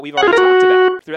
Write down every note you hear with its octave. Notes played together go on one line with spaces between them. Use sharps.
F#5
G#4
F4
A#4
F#4